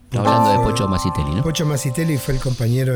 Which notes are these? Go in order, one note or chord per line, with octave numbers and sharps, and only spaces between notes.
C4 D5 A5